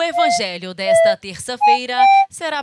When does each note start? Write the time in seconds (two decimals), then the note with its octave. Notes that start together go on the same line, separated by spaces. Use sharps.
0.14 F5
0.87 E5
1.62 G#5
1.98 G5